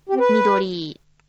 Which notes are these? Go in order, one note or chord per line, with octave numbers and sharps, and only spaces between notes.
G4
C4
B4